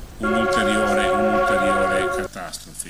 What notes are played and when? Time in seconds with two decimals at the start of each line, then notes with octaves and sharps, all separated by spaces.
0.23 F#4 C#5 F5